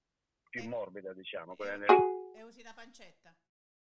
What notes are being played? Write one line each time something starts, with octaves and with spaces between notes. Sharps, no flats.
F#4 G#4